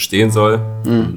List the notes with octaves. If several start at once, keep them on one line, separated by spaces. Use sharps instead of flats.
A2